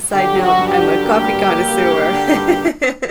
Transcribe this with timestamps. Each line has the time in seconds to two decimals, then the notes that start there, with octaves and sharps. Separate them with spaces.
0.13 D3 G4
0.36 F#3
0.43 F#4
0.58 G2
0.73 G4
0.80 D3
1.03 A#3
1.24 G2
1.47 A#3
1.68 A#3
1.90 A#3
2.12 D3
2.35 G2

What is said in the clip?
side note, I'm a coffee connoisseur.